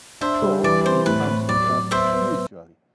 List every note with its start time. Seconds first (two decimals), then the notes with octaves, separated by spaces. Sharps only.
0.21 D4 C5 E5
0.42 G3
0.64 E3 D5
0.85 C4 C5
1.06 A2 B4
1.28 A2
1.49 F#3 D5
1.70 F#3
1.91 B3 C5 E5
2.13 B3